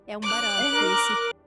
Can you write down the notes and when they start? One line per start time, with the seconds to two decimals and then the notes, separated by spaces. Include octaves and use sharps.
0.22 D6 F#6
0.74 A#4